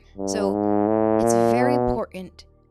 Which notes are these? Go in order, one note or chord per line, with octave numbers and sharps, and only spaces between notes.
G2
G#2
A2
A#2
B2